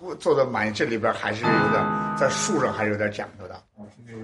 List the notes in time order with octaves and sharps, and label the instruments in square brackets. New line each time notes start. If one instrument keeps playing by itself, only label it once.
[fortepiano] C#2 B2 E3 [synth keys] D#3 G#3 [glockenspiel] A5 D#6 F#6